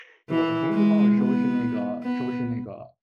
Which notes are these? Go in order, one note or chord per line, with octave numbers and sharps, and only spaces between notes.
E3
G#3
B3
B3